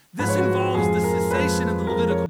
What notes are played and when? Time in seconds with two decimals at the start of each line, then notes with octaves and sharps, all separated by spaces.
0.19 G#2 F3 G#3 B4
0.29 C#5
0.37 F#4
0.74 F2 F3 G#3 G#4
1.04 A#4
1.31 F2 F3 G#3 B4
1.87 F2 F3 G#3 A#4
2.09 C#5